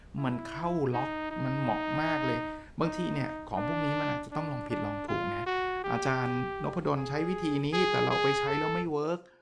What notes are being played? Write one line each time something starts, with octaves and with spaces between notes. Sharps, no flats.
E4
D#4
D#4
D#4
D4
D4
D4
F4
F#4
G4
G#4
G#4
G#4
A4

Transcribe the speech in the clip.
มันเข้าล็อกมันเหมาะมากเลยบางทีเนี่ยของพวกนี้มันอาจจะต้องลองผิดลองถูกนะ อาจารย์นพดลใช้วิธีนี้แต่เราไปใช้แล้วไม่ work